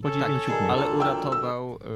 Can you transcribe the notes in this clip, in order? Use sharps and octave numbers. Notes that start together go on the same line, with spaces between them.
C#4 A4
D3 D#3 F#3 G#4
A#2
G5 E6
E6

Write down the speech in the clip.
Po 9 tak, dniach. Ale uratował